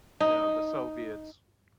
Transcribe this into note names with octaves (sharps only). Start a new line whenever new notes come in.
D#4